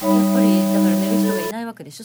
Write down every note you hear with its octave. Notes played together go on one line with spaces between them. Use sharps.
G3 D#4 C#5 E5 B5
A4 B5